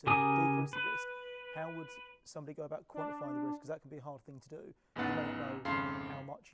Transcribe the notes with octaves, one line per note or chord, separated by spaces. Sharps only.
C#3 G4 A#4 G#5 D#6
B4
D4
A1 E2 D#4 B4 F#5 A6
G#1 F2 C#3 F5 C6 C7